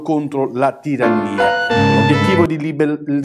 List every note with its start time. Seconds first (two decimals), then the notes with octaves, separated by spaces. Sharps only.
1.02 A3 D4 F4
1.38 B4 F5 A#5 F#6
1.70 G#2 C#3 A#3 A5
2.12 G2 G#3 A4 B4